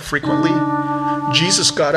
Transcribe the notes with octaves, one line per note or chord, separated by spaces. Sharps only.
C#3 D4 D#4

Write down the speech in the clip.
frequently. Jesus got